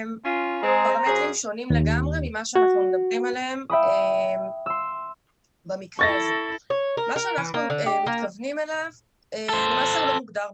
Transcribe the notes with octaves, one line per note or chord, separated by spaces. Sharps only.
C#4 F4
G#3 C4 G#4 C5 A#5
F#2 G#4
D#2
F#4
E5 G5 B5 D#6
C6 E6
E4 A4 C#6 A6 A#6
C#5
A#4
A#4
E3
A#3
D3
G4
A#3
A4 C5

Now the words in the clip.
לפרמטרים שונים לגמרי ממה שאנחנו מדברים עליהם אה, במקרה הזה. מה שאנחנו uh, מתכוונים אליו, uh, למעשה הוא לא מוגדר